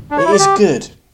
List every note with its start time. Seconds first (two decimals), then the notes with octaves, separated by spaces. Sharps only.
0.11 D4
0.18 C#5
0.25 E4
0.32 D5
0.39 G4